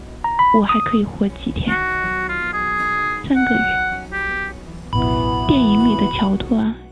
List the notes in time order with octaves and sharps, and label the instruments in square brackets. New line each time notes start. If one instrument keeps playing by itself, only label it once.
[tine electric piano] A#5
B5
D#6
[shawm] F#4
F4
G#4
F#5
G4
[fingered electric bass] A1 D#2 B2 [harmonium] E3 B3 [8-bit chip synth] B5